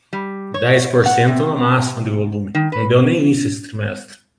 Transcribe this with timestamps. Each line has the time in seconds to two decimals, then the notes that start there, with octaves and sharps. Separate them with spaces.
0.13 G3
0.54 C#5
1.06 F#5
1.28 C3
2.55 D#3
2.72 B4